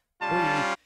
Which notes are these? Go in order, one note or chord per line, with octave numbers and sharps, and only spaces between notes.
G3 C#4 F4 A5